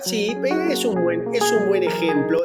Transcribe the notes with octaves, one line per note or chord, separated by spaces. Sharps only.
F#3
G#4
C#4
F#4
A#3
B2 G#4
A#3
G#4
F#3
E3 A#4
G#4
D#4